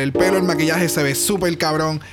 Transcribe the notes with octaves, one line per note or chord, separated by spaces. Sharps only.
D4 F4 G#4 A#4 D5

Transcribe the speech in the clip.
El pelo, el maquillaje se ve súper cabrón.